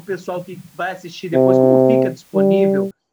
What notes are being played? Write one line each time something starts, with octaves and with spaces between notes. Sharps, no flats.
C3
G3